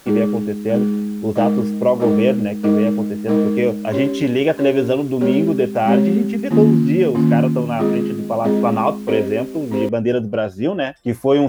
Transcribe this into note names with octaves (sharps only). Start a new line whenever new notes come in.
G#3 D#4 G#4
G#3 D#4 G#4
G#3 D#4 A#4 D#5
G#3 D#4 A#4 D#5
G#3 D#4 A#4 D#5
G#3 D#4 A#4 D#5
C#4 G4 C#5
C#4 G4 C#5
G#3 C4 G4 C#5
G#3 C4 G4 C#5
D#3 A#3 C#4 F4
D#3 A#3 C#4 F4
G#3 C4 F4 G#4 D#5
G#3 C4 F4 G#4 D#5
C4 G4 C5 D#5
C4 G4 C5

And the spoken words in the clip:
que vem acontecendo, os atos pró-governo, né, que vem acontecendo, porque a gente liga a televisão no domingo de tarde e a gente vê todos os dias, os caras estão na frente do Palácio Planalto, por exemplo, de bandeira do Brasil, né, que foi um